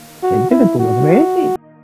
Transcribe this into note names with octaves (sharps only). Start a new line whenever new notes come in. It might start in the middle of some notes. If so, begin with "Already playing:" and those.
F#4
E4
F#4